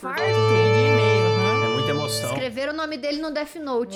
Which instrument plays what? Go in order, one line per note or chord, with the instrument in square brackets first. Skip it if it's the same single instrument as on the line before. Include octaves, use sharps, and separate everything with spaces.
[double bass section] A2 [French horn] A4 [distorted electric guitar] D5